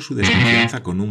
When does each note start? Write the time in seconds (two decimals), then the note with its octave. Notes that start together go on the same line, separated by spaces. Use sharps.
0.23 F#2
0.28 A#3
0.33 F#2
0.39 B2
0.44 A#2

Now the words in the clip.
su desconfianza con un